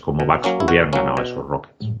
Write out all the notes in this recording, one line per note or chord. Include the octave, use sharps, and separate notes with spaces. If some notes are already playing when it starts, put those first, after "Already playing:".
B2
F#3 A#3 C#4
E4
B2 F#4
F#3 A#3 C#4
B2